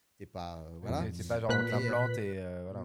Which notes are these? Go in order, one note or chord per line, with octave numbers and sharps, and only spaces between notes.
F2
A#2 B4 F#6 B6